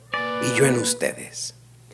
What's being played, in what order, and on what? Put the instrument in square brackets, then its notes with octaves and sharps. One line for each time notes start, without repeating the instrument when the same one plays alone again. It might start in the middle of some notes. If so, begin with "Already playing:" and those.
[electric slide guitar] A#3 G#5 [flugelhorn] B4 [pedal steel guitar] D5